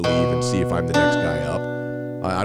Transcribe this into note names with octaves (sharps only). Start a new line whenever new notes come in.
B2
D4